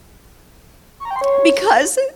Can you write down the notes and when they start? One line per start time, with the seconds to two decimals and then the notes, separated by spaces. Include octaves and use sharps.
1.00 C#6
1.05 A#5
1.11 G5
1.16 C6
1.21 C#5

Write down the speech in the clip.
Because